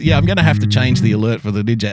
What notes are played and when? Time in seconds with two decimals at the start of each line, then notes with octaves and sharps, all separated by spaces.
0.06 F1 B1 G#2 F#3
0.41 G#2
0.88 A#2 C#3 E3 F#3